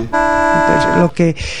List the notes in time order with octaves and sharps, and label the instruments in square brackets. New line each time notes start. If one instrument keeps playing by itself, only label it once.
[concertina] D4 E4